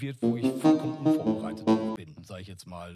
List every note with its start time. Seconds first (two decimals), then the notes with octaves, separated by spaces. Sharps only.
0.22 A#2
0.43 C3
0.64 D#3
1.05 D#3
1.25 A2
1.67 A2